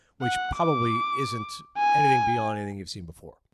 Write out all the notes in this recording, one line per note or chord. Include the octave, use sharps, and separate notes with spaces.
F#5
D6
G#5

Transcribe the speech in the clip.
which probably isn't anything beyond anything you've seen before.